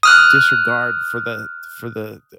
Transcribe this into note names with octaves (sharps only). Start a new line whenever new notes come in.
D#6 F6 F#6